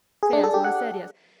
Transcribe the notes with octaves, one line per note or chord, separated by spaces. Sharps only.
G#4
D4
A4
G4
F#5